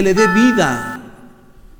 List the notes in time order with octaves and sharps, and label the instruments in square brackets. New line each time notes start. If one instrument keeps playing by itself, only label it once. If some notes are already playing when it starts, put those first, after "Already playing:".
[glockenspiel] A5 E6 F#6 A6 G7